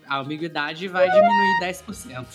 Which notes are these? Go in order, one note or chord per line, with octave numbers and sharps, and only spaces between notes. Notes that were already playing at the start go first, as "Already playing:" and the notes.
C#5
F#5
D#5
F5
A#5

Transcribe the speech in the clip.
A ambiguidade vai diminuir 10%.